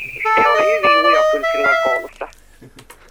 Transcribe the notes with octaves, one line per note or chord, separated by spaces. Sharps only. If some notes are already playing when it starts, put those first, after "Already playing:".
A4
D5
D#5
D5
D5
D#5
E5
F5
E5